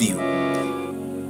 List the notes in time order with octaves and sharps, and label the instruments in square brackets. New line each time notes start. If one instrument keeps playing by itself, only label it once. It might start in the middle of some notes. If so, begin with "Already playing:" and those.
[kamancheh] C#4 D6 [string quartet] F4 B4 C#5 [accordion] D#5 E5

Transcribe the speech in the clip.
you.